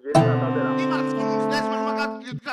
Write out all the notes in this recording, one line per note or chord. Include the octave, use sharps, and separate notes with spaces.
B2 D3 C4 E4 A4 G5
A3